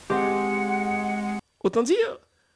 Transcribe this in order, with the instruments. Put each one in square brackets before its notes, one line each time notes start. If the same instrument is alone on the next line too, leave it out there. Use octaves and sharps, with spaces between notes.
[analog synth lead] G#3 [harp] C4 G4 [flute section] F#5